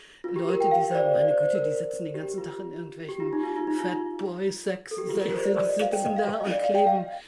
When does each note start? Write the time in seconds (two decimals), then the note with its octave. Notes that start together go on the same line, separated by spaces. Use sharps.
0.24 F4
0.36 G4
0.49 A#4
0.61 G5
0.71 F5
0.91 C5
0.95 D5
1.19 D5
1.31 C5
1.42 C5
1.55 A#4
2.14 G4
2.38 F4
3.09 G4
3.20 F4
3.33 D#4
3.43 F4
3.56 F4
3.67 D#4
3.79 F4
4.91 A4
4.98 G4
5.09 F4
5.21 A#4
5.34 C5
5.45 D5
5.58 D5
5.69 D#5
5.81 F5
5.93 G5
6.05 D#5
6.16 F5
6.40 D#5
6.51 D5
6.63 F5
6.75 G5
6.87 F5